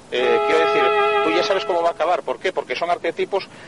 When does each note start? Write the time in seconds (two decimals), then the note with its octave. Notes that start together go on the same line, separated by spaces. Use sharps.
0.20 G#4 E5